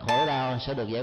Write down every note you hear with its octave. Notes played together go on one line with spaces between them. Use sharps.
A5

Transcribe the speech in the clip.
khổ đau sẽ được giải